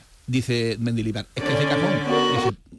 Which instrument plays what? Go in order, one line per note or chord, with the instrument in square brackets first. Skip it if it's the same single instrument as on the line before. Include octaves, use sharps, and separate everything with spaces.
[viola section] D3 C#4 D5
[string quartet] B3 F#4 A#4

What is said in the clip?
dice Mendilibar, es que es de cajón. Dice,